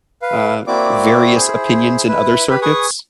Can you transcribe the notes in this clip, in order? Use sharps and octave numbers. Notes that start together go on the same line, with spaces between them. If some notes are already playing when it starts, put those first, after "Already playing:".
B4 F5
A#3 C4 E4 F#4 D5 D6
E4 G#4 C5
E4 B4
G4 B4 B5
G#4 B4 G#5 C#6 D#6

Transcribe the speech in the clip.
uh, various opinions in other circuits?